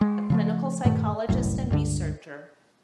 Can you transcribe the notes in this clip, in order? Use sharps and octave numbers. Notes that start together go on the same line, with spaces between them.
G#3
C#3 F3 A3
G2 A#2 D#3 A3
G1 C2 F#2 A2
C#2 G2 D3 D4